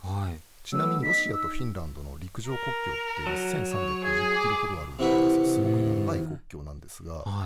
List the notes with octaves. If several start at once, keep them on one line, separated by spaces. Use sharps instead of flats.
F#3 A3 B3 E6
D#4 D#5 B6
E6
A#4
F#3
C#5
G#4 G#6
D6
C3 E3 F#4 B5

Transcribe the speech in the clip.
はいちなみにロシアとフィンランドの陸上国境って1350キロほどあるんですよ、すごく長い国境なんですが、